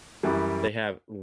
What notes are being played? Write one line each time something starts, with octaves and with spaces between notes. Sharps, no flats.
F#2 E3 G3